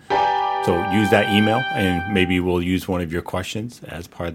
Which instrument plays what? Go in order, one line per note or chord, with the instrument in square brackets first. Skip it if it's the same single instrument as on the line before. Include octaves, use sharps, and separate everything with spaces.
[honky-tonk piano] G4 B4 D5 [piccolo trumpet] G5 [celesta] G#5 A#5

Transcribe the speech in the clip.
so use that email, and maybe we'll use one of your questions as part of